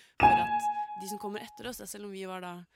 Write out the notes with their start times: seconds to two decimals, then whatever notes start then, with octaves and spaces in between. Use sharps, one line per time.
0.20 G#5 E7